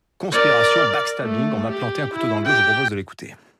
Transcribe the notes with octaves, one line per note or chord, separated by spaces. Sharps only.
A#4 D5
A3
G4
E4
G4 G5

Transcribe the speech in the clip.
conspiration, backstabbing. On m'a planté un couteau dans le dos. Je vous propose de l'écouter.